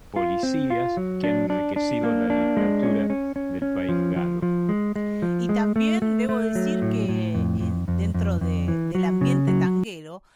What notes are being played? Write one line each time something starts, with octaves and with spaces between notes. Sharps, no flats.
F4
C4
F4
F#3
D4
D4
D4
A#3
D4
G#3
C#4
C#4
C#4
C#4
F3
F3
F3
G#3
G#3
F3
G#3
A3
A3
A3
F#3
A2
A2
F2
F2
F2
F2
F2
E3
F#3
C#3
F#3